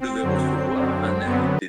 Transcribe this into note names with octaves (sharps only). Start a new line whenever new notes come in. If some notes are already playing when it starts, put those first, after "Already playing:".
Already playing: C4
F#2 D3 F#3
F#2 D3 F#3
F#2 D3 F#3 B3